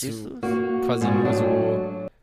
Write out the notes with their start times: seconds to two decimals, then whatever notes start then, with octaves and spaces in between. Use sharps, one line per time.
0.43 A#3 F#4
1.01 G#2 F3 G3 F#4
1.25 F#3 A3 D4